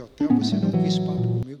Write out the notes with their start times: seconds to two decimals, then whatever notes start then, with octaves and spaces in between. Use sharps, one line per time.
0.21 D4
0.30 A2 B3 C#4
0.41 A3 B3
0.52 G3 A3
0.62 F3 G3
0.73 E3 F#3
1.17 A#2